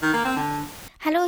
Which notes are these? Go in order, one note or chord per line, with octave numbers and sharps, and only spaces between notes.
D#3
A#3
C4
D3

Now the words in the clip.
Hallo,